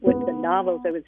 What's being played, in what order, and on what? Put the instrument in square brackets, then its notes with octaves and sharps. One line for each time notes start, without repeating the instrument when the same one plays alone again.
[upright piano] B3